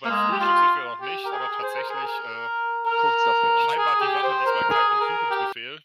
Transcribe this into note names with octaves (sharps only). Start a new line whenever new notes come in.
A#3
G#3
G4
F4
G4
A#4
G#4
C5
A#4
G#4
A#4
A#4
G#4
G4
C5
A#4
G#4
A#4
G4